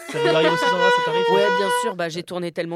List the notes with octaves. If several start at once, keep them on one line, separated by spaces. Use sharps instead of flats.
A#4
B4
B4
A#4
B4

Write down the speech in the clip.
Ça vous arrive aussi, Sandra Ça t'arrive Ouais, aussi bien sûr, bah, j'ai tourné tellement